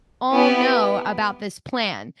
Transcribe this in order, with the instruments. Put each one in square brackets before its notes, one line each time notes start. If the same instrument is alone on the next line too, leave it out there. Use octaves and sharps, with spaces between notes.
[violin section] B3 E4 G4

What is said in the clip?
all know about this plan.